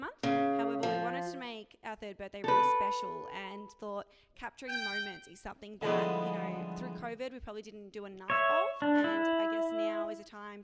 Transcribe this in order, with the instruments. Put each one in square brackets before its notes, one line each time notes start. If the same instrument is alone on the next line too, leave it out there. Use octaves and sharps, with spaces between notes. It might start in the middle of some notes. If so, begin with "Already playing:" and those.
[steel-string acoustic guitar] C#3
F3
[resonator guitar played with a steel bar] A4 B4
[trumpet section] G5
[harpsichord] D3 E3 F3 G3 G#3 B3
[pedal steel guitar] C#5 E5
D4
E4